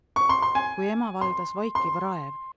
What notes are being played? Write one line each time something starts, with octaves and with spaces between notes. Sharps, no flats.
C#6
C6
C6
G#5
C6
C6